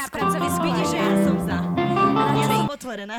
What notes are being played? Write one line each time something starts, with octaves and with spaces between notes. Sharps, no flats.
F2 G4
F4
F2
E4
E3
D4
E3 G3
F2
F2
C#2 F4
G4
C#3
A4
C#2
A4
A4